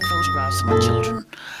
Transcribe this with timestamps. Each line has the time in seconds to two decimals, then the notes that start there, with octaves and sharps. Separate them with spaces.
0.01 F#2 D#6 A#6
0.67 A#2 A4